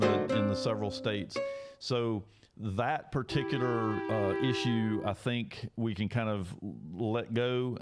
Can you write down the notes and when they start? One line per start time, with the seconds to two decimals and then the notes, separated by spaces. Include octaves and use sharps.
0.02 D3 D#3 A3 D#4 F#4 C5
0.29 C4 D4
1.36 C#5
3.29 E4 G4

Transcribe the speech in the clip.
the in the several states. So that particular uh, issue, I think we can kind of let go.